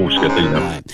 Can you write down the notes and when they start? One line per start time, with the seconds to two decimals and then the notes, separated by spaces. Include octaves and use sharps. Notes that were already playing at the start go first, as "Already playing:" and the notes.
Already playing: C#3 G#3 C#4
0.16 G2
0.28 G#2
0.42 A#2
0.54 C3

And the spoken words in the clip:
où ce que t'es, là. Ouais.